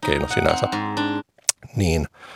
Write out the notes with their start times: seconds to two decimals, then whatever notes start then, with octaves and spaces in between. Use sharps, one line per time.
0.02 D#4
0.30 F#5
0.49 C4
0.72 G#2
0.97 D4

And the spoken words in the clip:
keino sinänsä, niin,